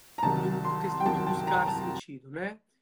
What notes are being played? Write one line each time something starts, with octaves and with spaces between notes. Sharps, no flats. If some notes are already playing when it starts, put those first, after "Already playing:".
A#5
C2 C3 D#3 F#3 A5
C6
G5
C2 C3 D#3 F#3 A5
A5
A#5
A5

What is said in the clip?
do, do questão do buscar sentido, né?